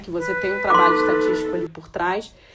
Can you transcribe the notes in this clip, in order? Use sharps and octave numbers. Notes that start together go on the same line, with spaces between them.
B4
D#4 A4 C6 D6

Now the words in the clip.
Que você tem um trabalho estatístico ali por trás